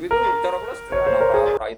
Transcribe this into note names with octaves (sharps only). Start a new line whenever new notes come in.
A#4
C#5
C5
A#4
G#4